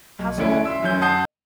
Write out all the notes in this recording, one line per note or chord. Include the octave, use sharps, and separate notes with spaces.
B1
D2 D3 C#4 E4 D7
E5 C6 E6
F#2 C#4 G6
F#5 A5 D#6 G6 C7